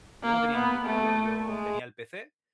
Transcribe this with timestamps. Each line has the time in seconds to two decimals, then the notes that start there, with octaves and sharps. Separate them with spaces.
0.23 A#3
0.54 B3
0.85 A3
1.47 G#3